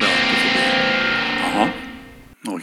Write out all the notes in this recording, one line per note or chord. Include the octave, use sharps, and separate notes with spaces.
A#3 C4